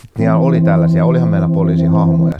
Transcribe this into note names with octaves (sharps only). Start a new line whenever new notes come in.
E3 C4